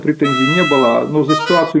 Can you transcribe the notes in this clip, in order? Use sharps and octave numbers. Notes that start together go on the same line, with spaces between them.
E5
D#5
A#4
B4